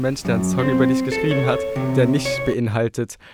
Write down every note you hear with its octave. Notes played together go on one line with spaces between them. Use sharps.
F#2
C4
A4
C#5
C3
C#5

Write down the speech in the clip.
Mensch, der einen Song über dich geschrieben hat, der nicht beinhaltet,